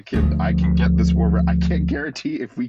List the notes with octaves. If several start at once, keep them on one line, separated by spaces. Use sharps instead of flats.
D2 F3